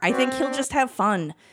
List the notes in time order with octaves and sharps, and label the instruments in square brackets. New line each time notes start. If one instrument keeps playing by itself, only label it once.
[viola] C4 [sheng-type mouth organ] F#4 B4 D5
[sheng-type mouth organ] D4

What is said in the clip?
I think he'll just have fun.